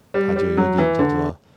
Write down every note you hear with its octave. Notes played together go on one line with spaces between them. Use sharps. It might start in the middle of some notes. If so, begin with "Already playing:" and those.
G3
G3
F#3
E3
D3